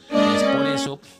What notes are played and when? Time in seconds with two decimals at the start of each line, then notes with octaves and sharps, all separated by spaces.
0.12 G#3 A#3 D4 D5 D#5
0.46 C#4